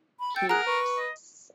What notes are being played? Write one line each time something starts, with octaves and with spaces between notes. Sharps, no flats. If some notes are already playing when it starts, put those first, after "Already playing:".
B5
A4 G5 G6
G#4 A#4 F#5 A#5 F#6
B4 C#6
D#5